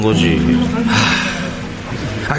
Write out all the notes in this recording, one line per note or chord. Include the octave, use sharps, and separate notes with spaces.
E3 G3 B3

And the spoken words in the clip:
거지. 아